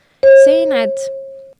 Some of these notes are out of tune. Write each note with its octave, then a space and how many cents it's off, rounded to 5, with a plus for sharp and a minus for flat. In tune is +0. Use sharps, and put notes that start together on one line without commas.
C#5 -45